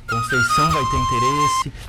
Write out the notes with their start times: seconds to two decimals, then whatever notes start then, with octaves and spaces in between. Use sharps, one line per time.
0.09 F6
0.12 D#6
0.29 G6
0.34 F6
0.49 D#6
0.69 D#6
0.74 C6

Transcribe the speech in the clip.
Conceição vai ter interesse.